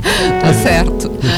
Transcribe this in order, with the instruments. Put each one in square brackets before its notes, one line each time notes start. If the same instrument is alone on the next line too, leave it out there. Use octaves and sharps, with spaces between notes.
[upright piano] F#3 [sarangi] F#4
[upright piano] A3
B3
G#3